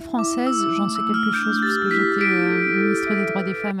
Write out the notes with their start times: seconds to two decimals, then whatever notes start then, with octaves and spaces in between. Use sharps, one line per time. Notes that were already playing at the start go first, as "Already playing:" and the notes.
Already playing: E4 E5
0.19 E4 D6
0.47 E4 E6
0.75 A3
0.96 E6
1.05 A3
1.14 F6
1.34 D4 G6
1.62 G4 A6
1.91 E4 B6
2.20 E4 B6 D7
2.49 A4
2.78 A4
3.07 E5
3.35 B4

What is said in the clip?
française, j'en sais quelque chose puisque j'étais euh, ministre des droits des femmes